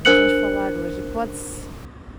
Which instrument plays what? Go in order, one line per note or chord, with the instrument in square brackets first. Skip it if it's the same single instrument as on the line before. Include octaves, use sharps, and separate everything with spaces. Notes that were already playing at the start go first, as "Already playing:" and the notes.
[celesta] D4 A#4 C5 F#6 C#7 F#7